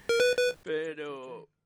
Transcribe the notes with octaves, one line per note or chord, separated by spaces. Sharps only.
A#4
B4
B4